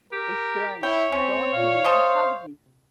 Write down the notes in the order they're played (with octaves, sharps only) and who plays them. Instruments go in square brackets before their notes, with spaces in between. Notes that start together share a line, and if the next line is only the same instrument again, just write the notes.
[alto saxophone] G4 [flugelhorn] A#4
[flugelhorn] E4 [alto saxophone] C#5 [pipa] G5
[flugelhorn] C4 [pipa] C#4
[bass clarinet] A#2 [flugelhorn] F5
[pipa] C3 D#5 A5 [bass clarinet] C5